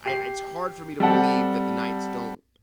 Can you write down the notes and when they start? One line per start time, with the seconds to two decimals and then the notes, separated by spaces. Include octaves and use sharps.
0.05 G4 C7
1.00 G3 C4 G4 A4 F#5